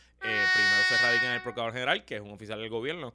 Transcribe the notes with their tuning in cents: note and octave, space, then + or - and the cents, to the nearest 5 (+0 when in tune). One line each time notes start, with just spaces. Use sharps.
F#4 +5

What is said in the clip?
Eh, primero se radican en el Procurador General, que es un oficial del gobierno, es